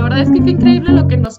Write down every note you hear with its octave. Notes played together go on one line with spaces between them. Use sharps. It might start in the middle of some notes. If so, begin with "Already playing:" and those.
Already playing: G2 D3
C#4
C#4
G2 D3 C4
A#3
B3
F#2 C#3 C#4